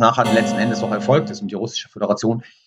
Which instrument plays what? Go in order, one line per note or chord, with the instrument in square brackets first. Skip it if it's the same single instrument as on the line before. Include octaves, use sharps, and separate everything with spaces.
[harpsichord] G#2 B2 F#3 A#3 F#4 A5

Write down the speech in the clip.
nachher letzten Endes doch erfolgt ist. Und die Russische Föderation